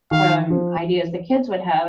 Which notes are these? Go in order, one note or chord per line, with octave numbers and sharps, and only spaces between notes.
D#3 F5
F3